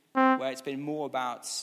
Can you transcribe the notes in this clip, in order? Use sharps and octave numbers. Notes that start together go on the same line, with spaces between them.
C4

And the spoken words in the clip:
where it's been more about